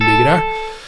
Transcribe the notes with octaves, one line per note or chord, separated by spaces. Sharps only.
A4